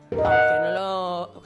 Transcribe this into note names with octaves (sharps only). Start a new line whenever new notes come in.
A#4
D#5
F#5